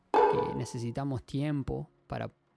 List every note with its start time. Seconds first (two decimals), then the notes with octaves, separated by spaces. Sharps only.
0.14 G#4 A4 B4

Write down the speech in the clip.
que necesitamos tiempo para